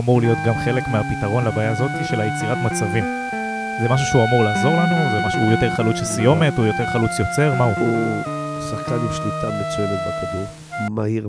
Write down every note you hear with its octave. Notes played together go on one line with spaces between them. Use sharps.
D3
D#3 G5
D3
C#3
C#3
D3 F#5
C#3
D3
E3
E3
D3
D#3
F3
F3 G5
B3
A3
F#5
G3
G3
F3
F#3
F3
F#3
F3
E3
F3
F3 F5
E5
F3
F#3 F5
F3
F#5
G5
F#5
F5
F#3
F3
F3
E3
D#3
D3 D#5
D#3
E5
F5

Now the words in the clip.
אמור להיות גם חלק מהפתרון לבעיה הזאת של היצירת מצבים. זה משהו שהוא אמור לעזור לנו? זה משהו, הוא יותר חלוץ של סיומת? הוא יותר חלוץ יוצר? מה הוא? הוא שחקן עם שליטה מצוינת בכדור, מהיר